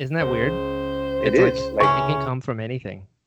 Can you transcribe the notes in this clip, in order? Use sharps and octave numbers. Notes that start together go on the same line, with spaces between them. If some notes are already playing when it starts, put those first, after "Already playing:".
C#2 C5
C#3 E3 C#4 C#6 G#6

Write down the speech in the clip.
Isn't that weird? It It's like- like, it can come from anything.